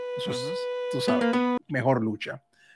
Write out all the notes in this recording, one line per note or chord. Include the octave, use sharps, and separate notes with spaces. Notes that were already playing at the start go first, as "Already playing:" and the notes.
Already playing: B4
B3
A#3
B3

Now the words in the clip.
Eso es, tú sabes, mejor lucha.